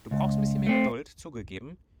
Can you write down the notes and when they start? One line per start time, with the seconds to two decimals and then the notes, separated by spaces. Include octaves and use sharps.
0.11 C#2
0.67 A3 C4